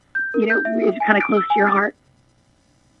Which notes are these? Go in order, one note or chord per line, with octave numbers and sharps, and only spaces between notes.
G6
A#4
G6
E5
G#5
D7
E6
G#5
A6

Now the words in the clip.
you know is kind of close to your heart.